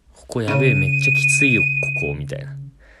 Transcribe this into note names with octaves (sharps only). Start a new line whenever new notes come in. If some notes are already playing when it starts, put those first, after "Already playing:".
C#3 D#7